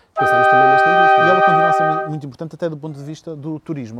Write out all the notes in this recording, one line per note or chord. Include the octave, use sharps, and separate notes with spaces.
G4 D#5 G5